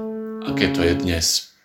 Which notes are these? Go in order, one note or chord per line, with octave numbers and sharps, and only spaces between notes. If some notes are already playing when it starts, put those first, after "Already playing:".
Already playing: A3
C#3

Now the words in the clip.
Aké to je dnes?